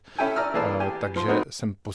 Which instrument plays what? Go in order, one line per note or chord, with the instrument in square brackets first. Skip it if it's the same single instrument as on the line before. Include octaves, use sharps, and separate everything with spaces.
[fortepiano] C#4 E4 A4 G5 G#5
D5 A#5 E6 F6
E3 A#3 G#4 D5 F5 A5
G4 G#5
F3 C6
B3 C4 D#4 F#4 A#4